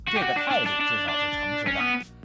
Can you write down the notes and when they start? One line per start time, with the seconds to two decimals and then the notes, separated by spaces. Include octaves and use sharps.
0.08 F#4
0.17 G4
0.22 F#4
0.37 D4
0.51 D4
0.66 D4
0.80 D4
1.08 D4
1.67 C#4
1.80 B3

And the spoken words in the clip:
这个态度至少是诚实的。